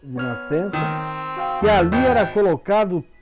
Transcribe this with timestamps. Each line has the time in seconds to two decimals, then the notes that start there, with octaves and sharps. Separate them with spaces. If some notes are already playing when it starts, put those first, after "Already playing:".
0.16 B3 C#5 F6
0.73 D#3 C4
1.37 F#4 F5 G5
1.61 E2 D3 A3
1.92 G#1 G5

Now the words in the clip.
de nascença, que ali era colocado